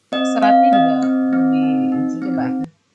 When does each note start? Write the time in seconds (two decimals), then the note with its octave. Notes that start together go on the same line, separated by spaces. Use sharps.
0.12 C4 D#5
0.43 C4 F5
0.72 C4 D#5
1.02 C4
1.33 C4
1.62 D#4
1.92 D#4
2.22 C4